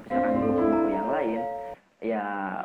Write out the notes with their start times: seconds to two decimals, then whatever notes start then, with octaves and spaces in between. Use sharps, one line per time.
0.10 C4 D4 F5
0.34 C4 D4
0.42 A4
0.58 D4 E4
0.73 A#5
1.04 C#5
1.35 F5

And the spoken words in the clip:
misalkan buku-buku yang lain? Ya,